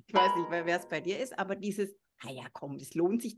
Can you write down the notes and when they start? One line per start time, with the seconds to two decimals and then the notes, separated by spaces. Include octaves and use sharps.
0.15 B2 G#3 A#4 B5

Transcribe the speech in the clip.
Ich weiß nicht, wer es bei dir ist, aber dieses, ah komm, es lohnt sich